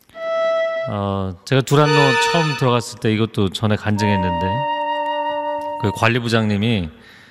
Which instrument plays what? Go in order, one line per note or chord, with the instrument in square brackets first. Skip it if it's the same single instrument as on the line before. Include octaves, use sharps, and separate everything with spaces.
[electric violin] E5
[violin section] A#4 D#6 E6 F#6 A6
[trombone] D4 [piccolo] A#5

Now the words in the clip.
어, 제가 두란노 처음 들어갔을 때 이것도 전에 간증했는데 그 관리부장님이